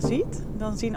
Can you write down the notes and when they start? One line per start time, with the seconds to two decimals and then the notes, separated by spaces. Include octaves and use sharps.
0.03 D3 A3 C4 G4 A#4